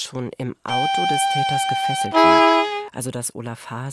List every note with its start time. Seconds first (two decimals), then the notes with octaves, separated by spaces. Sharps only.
0.68 G5
2.14 E4 G#4